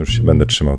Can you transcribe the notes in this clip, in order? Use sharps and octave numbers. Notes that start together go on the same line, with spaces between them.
A#2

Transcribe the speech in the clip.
już się będę trzymał